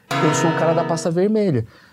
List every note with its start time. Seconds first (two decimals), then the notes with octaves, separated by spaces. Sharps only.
0.11 E2 C#3 B3 E4 A#4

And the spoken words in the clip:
eu sou o cara da pasta vermelha.